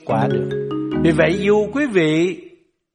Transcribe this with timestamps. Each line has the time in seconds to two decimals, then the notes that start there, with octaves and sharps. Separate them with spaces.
0.09 C#3 G#3 C#4 C#5
0.22 G#4
0.30 F#4
0.51 G#4
0.71 D#4
0.91 D#2 D#3 G#3 B3 D#4 F#4
1.33 G#4